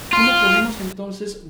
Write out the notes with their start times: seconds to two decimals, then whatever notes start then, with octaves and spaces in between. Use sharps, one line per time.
0.13 F4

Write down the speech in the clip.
cómo podemos entonces